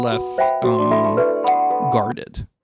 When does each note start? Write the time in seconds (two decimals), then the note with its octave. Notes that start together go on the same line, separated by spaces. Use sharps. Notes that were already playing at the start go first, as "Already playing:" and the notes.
Already playing: B3
0.12 F#4
0.38 C5 E5 G5 B5
0.64 C4 F#4
0.78 D4
0.90 E4 A4 E5 B5
1.04 A3
1.17 A3 B4
1.44 B3 F#5 B5
1.70 B3 A4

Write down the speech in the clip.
less um guarded